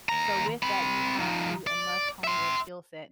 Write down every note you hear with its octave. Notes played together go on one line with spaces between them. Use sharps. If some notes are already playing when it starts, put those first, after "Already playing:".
D#2 A#5
C4 B5
F3 D#4
D5
E5 C6